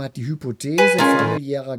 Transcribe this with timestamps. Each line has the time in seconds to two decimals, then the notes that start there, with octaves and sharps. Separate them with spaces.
0.78 B4 G#5
0.98 C#4 F4 G#4 A#4
1.19 A2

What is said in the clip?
hat die Hypothese familiärer